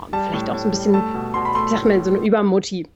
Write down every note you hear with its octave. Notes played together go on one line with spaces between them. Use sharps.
G3 A5
A2
A2
G3
A3 A5
B2
B2 C6
B5
A3 C6
A2
A2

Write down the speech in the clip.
vielleicht auch so ein bisschen, wie sagt man, so eine Übermutti.